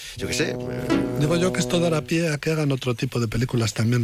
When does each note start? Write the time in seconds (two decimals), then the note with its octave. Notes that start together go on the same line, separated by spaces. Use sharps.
0.18 B2
0.90 G3 C#4 E4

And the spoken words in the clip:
yo qué sé. eh, Digo yo que esto dará pie a que hagan otro tipo de películas también